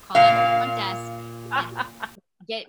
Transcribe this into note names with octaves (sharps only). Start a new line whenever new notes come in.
A#2 F5